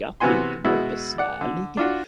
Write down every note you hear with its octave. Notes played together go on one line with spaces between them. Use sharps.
C3 E3 B3 F#4 G#5 C6
B2 G#3 E4 F#4
D5 F#5
D3
D4 F4 F#4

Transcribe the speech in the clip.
mm. och inte varit besvärlig